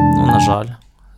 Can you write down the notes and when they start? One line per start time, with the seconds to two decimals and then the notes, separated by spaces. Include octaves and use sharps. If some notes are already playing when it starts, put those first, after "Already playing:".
Already playing: F2 C3 E3 G#3 D4 A5
0.29 G#5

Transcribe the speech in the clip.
Ну, на жаль,